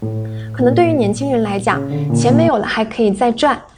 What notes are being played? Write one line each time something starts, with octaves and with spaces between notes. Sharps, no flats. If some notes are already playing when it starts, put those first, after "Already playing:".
A2
A#2
C#3
D3
A#2
A#2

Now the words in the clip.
可能对于年轻人来讲，钱没有了还可以再赚；